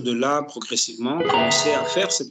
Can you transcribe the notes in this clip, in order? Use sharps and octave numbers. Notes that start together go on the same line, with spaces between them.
G#4 B4 E5 G5 A#5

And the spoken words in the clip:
de là, progressivement, commencer à faire cette